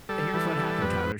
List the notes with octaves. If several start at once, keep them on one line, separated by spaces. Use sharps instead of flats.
G3 A4
E3
G3
F2 B4